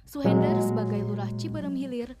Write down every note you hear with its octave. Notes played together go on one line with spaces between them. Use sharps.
A#2 F#3 G#3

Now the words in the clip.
Suhendar sebagai Lurah Ciberem Hilir,